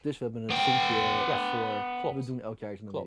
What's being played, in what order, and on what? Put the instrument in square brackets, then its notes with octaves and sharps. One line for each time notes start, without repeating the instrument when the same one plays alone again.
[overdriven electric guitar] B3 G5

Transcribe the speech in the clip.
Dus we hebben het vinkje Ja, voor, klopt. we doen elk jaar iets met Klopt.